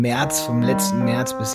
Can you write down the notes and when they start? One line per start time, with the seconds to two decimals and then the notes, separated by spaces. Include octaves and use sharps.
0.20 D#3
0.61 G3
1.00 C4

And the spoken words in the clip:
März, vom letzten März bis